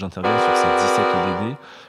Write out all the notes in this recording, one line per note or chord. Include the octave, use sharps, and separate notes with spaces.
C4 F#4 G#4 A#4 B4 D5